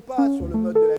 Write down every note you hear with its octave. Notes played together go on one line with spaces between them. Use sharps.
C#4
D2
A3
A4